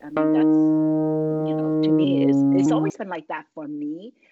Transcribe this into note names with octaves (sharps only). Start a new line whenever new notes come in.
D#3
C#3
D#3